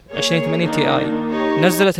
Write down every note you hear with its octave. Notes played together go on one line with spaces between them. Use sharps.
A#3 G#4 C#5
D#3 A#3 D4 D#4
D#4 G4 C#5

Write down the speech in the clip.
2080 Ti نزلت